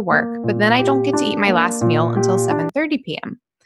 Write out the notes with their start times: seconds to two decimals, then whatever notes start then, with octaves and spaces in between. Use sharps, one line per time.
0.10 A#3
0.44 A#2
0.79 G4
1.13 D4
1.47 A#3
1.81 A#2
2.17 G4
2.51 D4